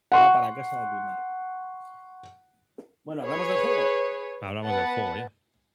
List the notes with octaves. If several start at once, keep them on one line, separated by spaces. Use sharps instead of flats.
F#5 C6 C#6
G#4 B4 C#5
B3 B4 F#5 A5